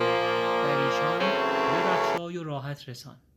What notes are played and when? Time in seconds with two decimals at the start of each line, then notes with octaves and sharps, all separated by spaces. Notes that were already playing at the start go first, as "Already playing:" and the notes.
Already playing: A#2 F3 A#3
1.18 F#2 C#3 E3 A3 C4 C#4